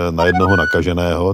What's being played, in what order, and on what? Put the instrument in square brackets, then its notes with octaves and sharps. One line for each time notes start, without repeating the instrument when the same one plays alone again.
[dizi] A#5
G#6
F#5
D#6
F#6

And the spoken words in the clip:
na jednoho nakaženého,